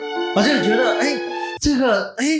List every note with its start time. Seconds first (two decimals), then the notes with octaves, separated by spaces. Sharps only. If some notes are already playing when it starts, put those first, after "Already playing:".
Already playing: D4 A4 F#5
0.15 F4
0.38 D4 F#5
0.60 A4
0.82 D#5 G#5
1.04 B4
1.27 D#5 A5